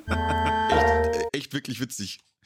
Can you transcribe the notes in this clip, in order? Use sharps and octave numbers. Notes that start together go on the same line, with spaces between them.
E2 A3 G6
D#2 A#4 F5